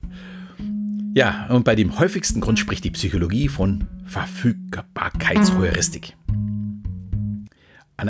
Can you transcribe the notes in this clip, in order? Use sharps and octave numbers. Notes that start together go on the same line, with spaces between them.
F#3
G#3
G#3
A3
A3
G#3
F#3
E3
D#3
C#3
G#3
F#3
E3
G#3
F#3
E3
G#2
F#2
G#2